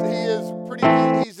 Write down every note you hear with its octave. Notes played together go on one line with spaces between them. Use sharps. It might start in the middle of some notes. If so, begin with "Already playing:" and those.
Already playing: F3 A3 D4 F4
E3 A3 C4